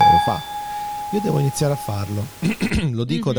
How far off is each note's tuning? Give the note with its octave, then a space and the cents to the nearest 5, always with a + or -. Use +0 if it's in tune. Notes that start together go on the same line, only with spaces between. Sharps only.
G#5 +0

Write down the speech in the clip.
e, e, lo fa. Io devo iniziare a farlo, lo dico mm-hmm.